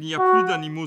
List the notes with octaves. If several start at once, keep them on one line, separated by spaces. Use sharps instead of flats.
F#4